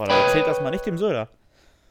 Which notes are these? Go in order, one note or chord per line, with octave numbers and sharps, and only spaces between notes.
B4 C#5 D#5 G5 B5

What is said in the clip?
Da erzählt das mal nicht dem Söder.